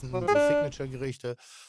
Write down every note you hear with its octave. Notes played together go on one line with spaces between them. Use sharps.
F#3
F3
G#4
D4